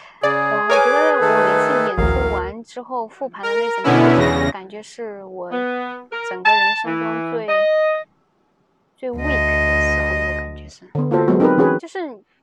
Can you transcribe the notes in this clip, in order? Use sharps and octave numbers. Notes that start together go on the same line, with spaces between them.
C#3 G#4 D5
A#4 B4 C#5 G#5 D6
D#3 A3 A4
A1 D2 A2 F#3 A#4 F5
A#4
B2 D3 B3 C#4 E4
E2 C#3 A#6
B3
A#4
A5
E3
D#5
D2 D#5
D3 B3
A#3 F4 F#4 A4 C5
F#3 G#3 A#3 B3 F#4
C4 D#4 G4 A#4 B4
E3 C#4 F#4 G#4 B4